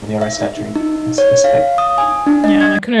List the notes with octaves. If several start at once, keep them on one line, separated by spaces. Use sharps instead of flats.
E5
D#4
C#5
F5
D#6
G#5
D4
D#5
G#6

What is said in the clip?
neurosurgery in specific. Yeah, and I couldn't